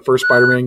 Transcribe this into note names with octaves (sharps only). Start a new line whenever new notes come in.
F#6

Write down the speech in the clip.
first Spider Man